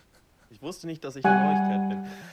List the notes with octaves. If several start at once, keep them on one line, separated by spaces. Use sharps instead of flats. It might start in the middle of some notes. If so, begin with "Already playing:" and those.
G3 F#5 G#5